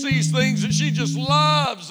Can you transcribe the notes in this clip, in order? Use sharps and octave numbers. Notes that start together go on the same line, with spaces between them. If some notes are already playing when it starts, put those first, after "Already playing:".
Already playing: C#4
D#3
G#3
D#3
C#4
D#3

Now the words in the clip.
sees things that she just loves